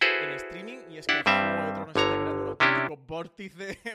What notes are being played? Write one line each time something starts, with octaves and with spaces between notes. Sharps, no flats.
E4 F#4 G#4 A4 B4 C5
D4 E4 G4 F#5
G2 G3 C4 E5
G1 D3 C#5 A#5
C3 C#4 D4 E4 G4